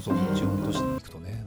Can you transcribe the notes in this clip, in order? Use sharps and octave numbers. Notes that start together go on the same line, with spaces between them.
G2 C5
D#3 G3 A#4
G2
D#3 G3
C3 C5